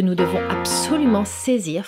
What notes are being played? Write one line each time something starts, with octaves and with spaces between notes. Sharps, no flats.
F2 A#4
A#3
F3
F2 A#5
F2
F2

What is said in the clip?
nous devons absolument saisir,